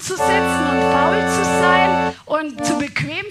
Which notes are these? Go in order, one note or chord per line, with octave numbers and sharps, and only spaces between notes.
F2 A4 C#5 D5 F#5 A5
A#3 D4 D5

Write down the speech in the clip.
zu sitzen und faul zu sein und zu bequem